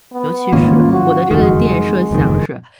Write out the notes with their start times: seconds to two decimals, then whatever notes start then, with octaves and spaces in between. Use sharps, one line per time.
0.12 B3
0.51 G#2 D#3 A#3 C#4 F4
0.92 F#4
1.31 F#1 F2 D#3 G#3
2.11 F#1 F2 D#3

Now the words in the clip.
尤其是我的这个店设想是，